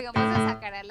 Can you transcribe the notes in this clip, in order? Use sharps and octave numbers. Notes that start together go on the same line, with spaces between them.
A2
A2